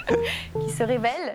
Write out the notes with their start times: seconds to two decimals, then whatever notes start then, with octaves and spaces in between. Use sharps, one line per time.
0.10 E2 A#4
0.55 C3 D#3 A4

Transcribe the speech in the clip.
qui se révèlent.